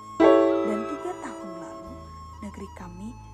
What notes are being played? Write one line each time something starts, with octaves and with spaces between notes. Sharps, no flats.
E4 G4 A4 C#5